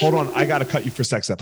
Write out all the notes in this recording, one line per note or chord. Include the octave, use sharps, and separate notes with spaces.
G4
F#4
D#4 F4
E4 F#4